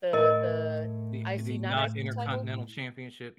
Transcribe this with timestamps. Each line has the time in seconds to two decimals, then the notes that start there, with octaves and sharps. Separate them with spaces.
0.13 A2 A#4 D#5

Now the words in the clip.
The the The, IC the not not IC title? intercontinental championship.